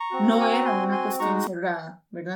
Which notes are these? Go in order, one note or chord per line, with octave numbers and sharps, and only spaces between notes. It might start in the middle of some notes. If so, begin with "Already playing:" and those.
Already playing: A#5 C#6
C4 F#4
G#5
A#5
G#5 C6
G#5 C6
G#3 D#4 F#4 A#5 C#6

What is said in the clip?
no era una cuestión cerrada, ¿verdad?